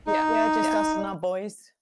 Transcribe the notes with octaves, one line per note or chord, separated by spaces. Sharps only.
D#4